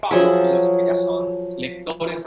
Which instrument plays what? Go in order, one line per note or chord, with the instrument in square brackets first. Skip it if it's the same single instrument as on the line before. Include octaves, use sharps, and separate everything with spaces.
[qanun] F3 F#3 G#4 E5